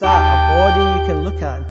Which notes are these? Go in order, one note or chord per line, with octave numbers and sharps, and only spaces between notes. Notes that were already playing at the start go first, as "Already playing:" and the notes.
D#2 G4 A5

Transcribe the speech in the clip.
that, a body you can look at and